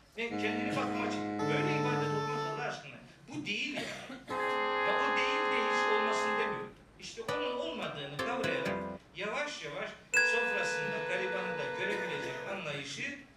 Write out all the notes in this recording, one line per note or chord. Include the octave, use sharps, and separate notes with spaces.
G#2
F4
D3 A4
C4 D4 G#4
B4 D5 D#5 F#5
G5
C4 F4 G4 A4 C#5 A5
E4 F4 B4 G#5 B5
F2 G3 F5
A#3 A4 B4 G#6 E7